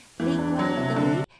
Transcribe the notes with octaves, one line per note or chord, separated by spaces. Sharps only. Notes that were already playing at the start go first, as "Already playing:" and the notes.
E2 E3
D4
F#3 D4
C3
D3 D4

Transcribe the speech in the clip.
liên quan tới